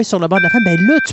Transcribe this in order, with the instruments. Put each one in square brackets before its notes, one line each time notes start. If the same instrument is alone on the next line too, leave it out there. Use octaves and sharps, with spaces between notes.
[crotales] G6 D7